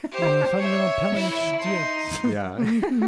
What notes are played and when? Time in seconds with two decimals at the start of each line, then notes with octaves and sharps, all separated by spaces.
0.11 G4 C5
0.57 C#5 E5
1.14 E4
1.58 D#4 C6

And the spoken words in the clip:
Ja, vor allem, wenn man permanent stirbt. Ja.